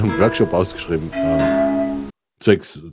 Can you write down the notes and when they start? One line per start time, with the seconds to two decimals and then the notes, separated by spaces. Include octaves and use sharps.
0.07 A#3 E4 B4
1.13 C#4 E5
1.39 G#3 D#4 F4 F#4